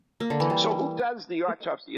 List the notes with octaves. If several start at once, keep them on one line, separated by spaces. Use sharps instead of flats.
A#3
D3
E3
G3